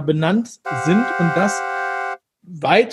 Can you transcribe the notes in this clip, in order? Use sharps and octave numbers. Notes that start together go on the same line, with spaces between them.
G4 C5 F5 F#5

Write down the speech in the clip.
benannt sind und das weit